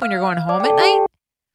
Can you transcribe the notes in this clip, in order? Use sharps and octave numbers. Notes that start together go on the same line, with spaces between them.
F5 F6
D5 D6
G5
A4 A5
G4 G5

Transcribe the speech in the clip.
when you're going home at night.